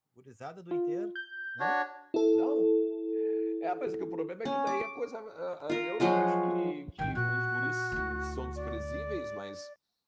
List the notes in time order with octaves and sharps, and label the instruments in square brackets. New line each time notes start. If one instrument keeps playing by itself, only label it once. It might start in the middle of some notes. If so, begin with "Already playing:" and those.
[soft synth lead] F4
G6
[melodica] D4 F#4 C#5
[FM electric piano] E4 A4
[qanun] C#4
D6
F4 A#4
F3 F#3 G#3 F4
[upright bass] A1 D#3 [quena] G5
[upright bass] A#2 [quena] F#4 [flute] F#6
[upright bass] D2 E4
[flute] D5